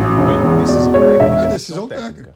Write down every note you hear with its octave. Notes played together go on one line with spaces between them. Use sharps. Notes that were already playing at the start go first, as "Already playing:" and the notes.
Already playing: A1 F#3
E1
E2
B2 D5
G#3 C#5
E1 E5